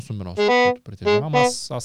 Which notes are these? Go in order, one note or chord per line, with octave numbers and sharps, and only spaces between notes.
G#3
B3
G#3
B3